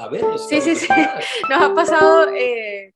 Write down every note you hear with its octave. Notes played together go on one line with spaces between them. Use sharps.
A4
C#5
G5
E6
G4
D#5
G4